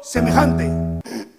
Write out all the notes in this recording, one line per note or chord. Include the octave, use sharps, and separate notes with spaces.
E2